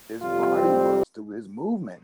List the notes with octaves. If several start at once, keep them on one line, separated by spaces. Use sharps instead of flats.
F2 C3 G3 F4
C4